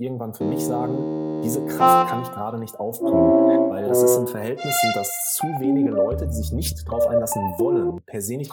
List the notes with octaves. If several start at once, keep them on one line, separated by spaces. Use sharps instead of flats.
D#2
F2 C4
C3 C#4 E4
B2
F5
G5
C#4
D5
D#2
D5
A5
F4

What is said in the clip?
irgendwann für mich sagen, diese Kraft kann ich gerade nicht aufbringen, weil das ist im Verhältnis sind das zu wenige Leute, die sich nicht drauf einlassen wollen, per se nicht